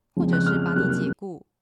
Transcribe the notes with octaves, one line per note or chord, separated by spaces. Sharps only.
C#3 F3 G#3 C4
F#6
F6
C3 F#3 A#3 C#4 F#6